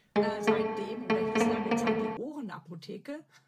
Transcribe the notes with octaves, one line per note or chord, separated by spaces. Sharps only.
G#3
A3
A3
A3
A#3
A#3
A3